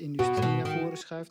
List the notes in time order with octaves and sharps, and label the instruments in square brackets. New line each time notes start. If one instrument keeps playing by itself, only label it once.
[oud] B2 [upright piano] F#4
[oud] A2
B2
D#3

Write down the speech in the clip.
industrie naar voren schuift.